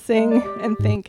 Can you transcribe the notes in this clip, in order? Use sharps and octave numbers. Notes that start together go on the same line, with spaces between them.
G#3
D5
G4
G#2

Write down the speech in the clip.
sing, and think,